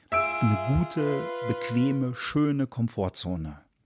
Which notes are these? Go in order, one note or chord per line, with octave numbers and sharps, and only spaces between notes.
F4 G#4 E5 E6 D7
F4 B4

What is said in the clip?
eine gute, bequeme, schöne Komfortzone.